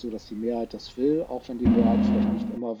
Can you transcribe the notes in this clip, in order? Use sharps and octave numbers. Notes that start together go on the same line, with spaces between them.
E2 G#3 A#3 B3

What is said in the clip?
so, dass die Mehrheit das will, auch wenn die Mehrheit vielleicht nicht immer